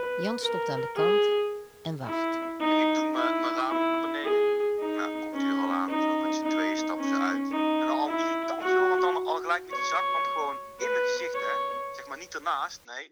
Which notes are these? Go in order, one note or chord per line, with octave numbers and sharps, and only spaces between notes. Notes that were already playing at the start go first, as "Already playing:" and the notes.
Already playing: B4
A#4
G#4
E4
D#4
E4
E4
G#4
D#4
C#4
D#4
D#4
C#4
D#4
E4
F#4
C#5
B4
C#5